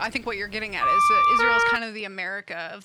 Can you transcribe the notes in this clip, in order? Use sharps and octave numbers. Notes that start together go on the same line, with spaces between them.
D6
A#4